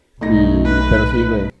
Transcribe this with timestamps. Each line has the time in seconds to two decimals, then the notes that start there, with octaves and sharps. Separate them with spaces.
0.21 B1 A3 D#4 A#6
0.65 B4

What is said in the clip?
y, pero sí, güey.